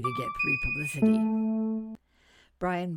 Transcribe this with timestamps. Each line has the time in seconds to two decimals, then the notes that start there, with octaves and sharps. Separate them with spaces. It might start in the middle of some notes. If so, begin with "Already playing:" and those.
0.04 D6
0.39 D#7
1.02 A3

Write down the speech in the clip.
to get free publicity. Brian